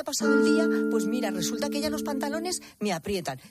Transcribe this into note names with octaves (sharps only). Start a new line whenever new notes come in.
A3 D4 A4 F6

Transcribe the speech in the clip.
ha pasado el día, pues mira, resulta que ya los pantalones me aprietan.